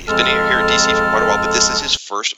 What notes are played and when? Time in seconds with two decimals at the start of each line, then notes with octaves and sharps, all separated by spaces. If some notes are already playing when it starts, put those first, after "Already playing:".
0.08 F2 G#3 A4 A5 F6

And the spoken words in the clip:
He's been here here at DC for quite a while, but this is his first